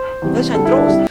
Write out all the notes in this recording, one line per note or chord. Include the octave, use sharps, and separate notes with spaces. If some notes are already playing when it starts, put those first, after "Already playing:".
Already playing: C5
E2 C3 G3
D2 D3 G3 A4
E4
D4
C3 G3 E4